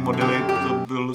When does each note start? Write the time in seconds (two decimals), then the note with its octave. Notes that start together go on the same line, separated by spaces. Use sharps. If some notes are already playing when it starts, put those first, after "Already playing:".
Already playing: F#2
0.13 D3
0.21 G4
0.34 F#2
0.49 G4
0.56 F#2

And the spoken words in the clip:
modely to byl